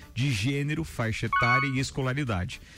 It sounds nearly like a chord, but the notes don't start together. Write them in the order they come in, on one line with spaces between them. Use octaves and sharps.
C#6 F#6 D#6 C#7